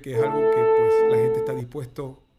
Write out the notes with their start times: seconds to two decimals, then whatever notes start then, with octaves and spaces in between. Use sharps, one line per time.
0.16 A2 A3 D4 A4
0.96 F2 D3 A3